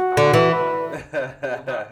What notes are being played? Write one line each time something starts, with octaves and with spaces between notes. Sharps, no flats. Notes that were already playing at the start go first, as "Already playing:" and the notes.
Already playing: F#4
D3
E3
B4